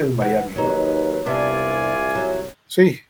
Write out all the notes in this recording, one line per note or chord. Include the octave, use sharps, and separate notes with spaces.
E3 F#5
D#2 F#3 D#4 B4
C2 C3 B3 D4 F4 D5 E5 G#5
F#3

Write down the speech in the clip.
el Miami, ¿no? Sí,